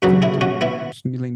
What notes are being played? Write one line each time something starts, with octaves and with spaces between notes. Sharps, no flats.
F#2 C#3 F#3 F#4 B4
E4 G#4
C#4 F#4
B3 E4